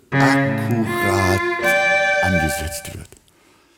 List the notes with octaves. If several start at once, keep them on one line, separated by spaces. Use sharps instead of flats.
C#3
A2
F4
D5 G5